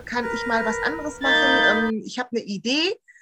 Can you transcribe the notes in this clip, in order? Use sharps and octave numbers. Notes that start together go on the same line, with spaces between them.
A#4 B4
A#3 D#4 B5 G6 A6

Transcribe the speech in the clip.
kann ich mal was anderes machen? Ähm, ich habe eine Idee,